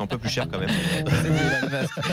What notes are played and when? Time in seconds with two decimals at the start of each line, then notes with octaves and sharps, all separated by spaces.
0.07 E2
0.25 C3
0.43 E2
0.60 D#3
0.77 E2
0.95 D#3
1.12 E2
1.30 D#3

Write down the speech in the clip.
un peu plus chère quand même. C'est dit Elon Musk.